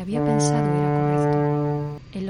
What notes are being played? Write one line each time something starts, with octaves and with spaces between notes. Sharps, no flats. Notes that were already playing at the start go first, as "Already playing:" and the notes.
D3